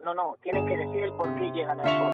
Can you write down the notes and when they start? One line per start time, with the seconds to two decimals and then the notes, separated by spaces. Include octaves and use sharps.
0.52 G1 G#4 E7
1.24 C3
1.84 D3 F4 E5 C#6 C#7 F7